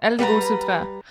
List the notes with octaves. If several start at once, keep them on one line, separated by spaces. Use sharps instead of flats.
G3 B4 F#5 A#5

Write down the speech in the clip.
Alle de gode tiptræer.